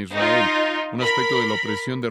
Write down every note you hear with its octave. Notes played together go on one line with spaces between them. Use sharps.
D#4 F4
A#4 B5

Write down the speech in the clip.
Israel. Un aspecto de la opresión de